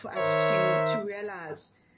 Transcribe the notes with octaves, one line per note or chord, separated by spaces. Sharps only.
D#3 A#4 C5 C#5 E5